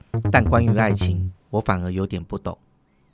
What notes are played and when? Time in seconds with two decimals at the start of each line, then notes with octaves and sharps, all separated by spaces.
0.14 A#2
0.25 G#2
0.36 F#2
0.46 E2
0.57 F#2
0.68 A#2
0.78 A#2
0.90 G#2
1.01 F#2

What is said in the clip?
但关于爱情，我反而有点不懂。